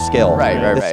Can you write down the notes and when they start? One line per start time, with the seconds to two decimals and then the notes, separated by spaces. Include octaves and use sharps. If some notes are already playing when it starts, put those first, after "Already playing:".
Already playing: E2 A5
0.14 D3 A3
0.34 E2
0.54 D3 A3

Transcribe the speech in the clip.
skill. Right, right, the right.